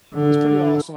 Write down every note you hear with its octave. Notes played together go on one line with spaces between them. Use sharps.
D3